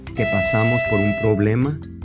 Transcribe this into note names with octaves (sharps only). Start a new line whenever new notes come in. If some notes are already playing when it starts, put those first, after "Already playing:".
E5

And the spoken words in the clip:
que pasamos por un problema,